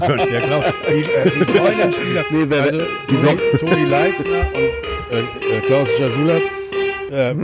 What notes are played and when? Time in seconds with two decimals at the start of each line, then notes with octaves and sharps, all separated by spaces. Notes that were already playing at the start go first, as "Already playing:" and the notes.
0.18 G4
0.40 G4
0.62 G#4
0.84 A#4
1.06 A#4
1.28 G#4
1.49 F4
1.71 F4
1.93 G#4
2.80 G#4
3.09 G#4
3.39 A#4
3.67 F4
3.90 F4
3.97 G4
4.26 G4
4.55 A#4
4.84 G#4
5.13 G#4
5.42 G4
5.64 G4
5.86 A#4
6.08 G#4
6.30 G4
6.73 G4